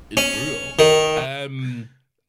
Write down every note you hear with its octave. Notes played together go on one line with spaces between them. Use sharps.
C#4
D#3